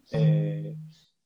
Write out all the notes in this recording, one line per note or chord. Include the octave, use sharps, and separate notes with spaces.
D#3